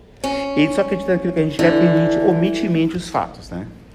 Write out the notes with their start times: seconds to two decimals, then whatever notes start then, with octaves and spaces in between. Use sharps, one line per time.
0.24 C#4
1.59 D3 E3